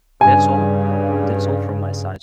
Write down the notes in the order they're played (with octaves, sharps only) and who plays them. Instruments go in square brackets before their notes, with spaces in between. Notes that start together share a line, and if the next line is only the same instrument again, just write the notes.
[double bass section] G2 C#3 [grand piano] G#5